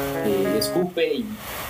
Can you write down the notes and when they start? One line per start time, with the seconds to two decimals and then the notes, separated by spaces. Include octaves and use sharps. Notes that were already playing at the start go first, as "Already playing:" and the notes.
Already playing: C#3
0.15 E3
0.29 F#3
0.44 G#3
0.59 G#3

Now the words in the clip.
eh, escupe y